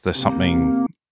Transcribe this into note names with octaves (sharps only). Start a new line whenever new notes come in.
C3 A#3
C3
C3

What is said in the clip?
there's something